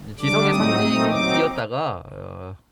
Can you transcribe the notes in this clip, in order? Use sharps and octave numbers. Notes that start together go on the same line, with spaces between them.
D3 G3 D4 D6
A2 F#3 A3 C4 D#4 D#6
A#2 A3 C4 D#4
F#3 C4 D#4 D6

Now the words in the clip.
지성의 상징이었다가 어,